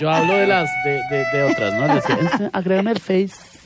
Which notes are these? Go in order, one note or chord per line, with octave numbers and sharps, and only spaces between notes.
A5
F#5
E5
D5
C5
C5